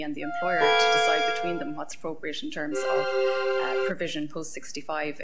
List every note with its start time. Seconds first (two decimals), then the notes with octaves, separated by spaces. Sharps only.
0.24 F5
0.61 A4 B4 G5 D6 G#6
2.70 G4 C5 F6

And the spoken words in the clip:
and the employer to decide between them what's appropriate in terms of uh, provision post 65.